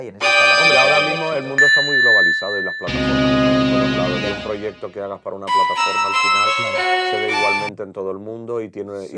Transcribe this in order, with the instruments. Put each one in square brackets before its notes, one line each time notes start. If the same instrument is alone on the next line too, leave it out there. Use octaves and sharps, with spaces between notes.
[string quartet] D5 G5 D#6
[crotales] A6
[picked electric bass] C#2 B2 [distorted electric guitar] G#3 [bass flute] C4 [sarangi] D#5
[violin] B5
A#5 E6
C6 E6
C#5
F#4
A5 D6